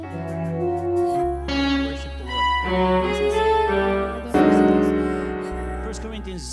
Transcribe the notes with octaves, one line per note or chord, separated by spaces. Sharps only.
E3
F4
C#4
B5
F#3
G#4
A4
G3
D3 D#3 F#3 G#3 D#4 F#4